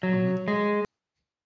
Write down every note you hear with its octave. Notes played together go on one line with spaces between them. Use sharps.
F#3
G#3